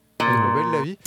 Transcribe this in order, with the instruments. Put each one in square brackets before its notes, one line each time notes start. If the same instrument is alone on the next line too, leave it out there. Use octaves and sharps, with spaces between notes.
[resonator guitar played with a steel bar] A#2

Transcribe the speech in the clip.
Elle est pas Voilà. belle la vie?